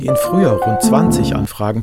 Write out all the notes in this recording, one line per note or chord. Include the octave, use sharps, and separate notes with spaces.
D5
F4
C5
F#5
A3
C#2